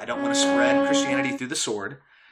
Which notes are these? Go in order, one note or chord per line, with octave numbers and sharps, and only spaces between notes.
C#4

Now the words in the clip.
I don't want to spread Christianity through the sword,